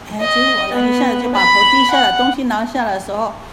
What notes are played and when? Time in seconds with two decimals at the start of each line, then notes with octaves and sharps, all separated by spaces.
0.20 D#5
0.72 B3
1.35 B5
1.90 F#5